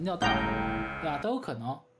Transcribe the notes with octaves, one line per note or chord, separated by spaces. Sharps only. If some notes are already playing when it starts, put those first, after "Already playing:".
G1 C#2 A2 C#3 G5 A#5 G6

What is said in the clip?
尿袋儿，对吧？都有可能。